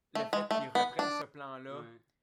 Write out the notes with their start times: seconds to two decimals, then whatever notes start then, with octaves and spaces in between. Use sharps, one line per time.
0.15 A3
0.33 G#3
0.51 A3
0.75 B3
0.99 D4